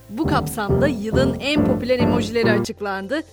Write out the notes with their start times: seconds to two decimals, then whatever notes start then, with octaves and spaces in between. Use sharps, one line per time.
0.24 F1 D#2 D3 G3
0.69 F1 F2 C3 G3 A#3
1.12 F1 F2 C3 G3 A#3
1.56 A1 G2 F3 A3 D4
1.99 A1 G2 F3 A3 D4
2.43 A#2 G3 A#3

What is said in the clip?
Bu kapsamda yılın en popüler emojileri açıklandı.